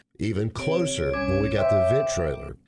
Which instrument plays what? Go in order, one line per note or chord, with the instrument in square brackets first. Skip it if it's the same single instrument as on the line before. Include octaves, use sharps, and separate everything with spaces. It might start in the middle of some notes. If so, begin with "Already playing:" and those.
[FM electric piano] C3 [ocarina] C#5 [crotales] D7
[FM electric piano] C2 C#4 G#6 [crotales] D6
[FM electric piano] C5 G5 [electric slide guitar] E5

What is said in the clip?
Even closer when we got the event trailer.